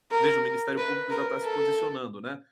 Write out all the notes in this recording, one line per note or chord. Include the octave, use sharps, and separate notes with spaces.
A#4
B4
A#4
A4